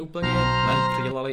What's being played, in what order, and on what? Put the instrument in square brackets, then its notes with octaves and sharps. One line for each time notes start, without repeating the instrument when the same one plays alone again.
[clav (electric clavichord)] B1 [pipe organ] C5 A#5 F6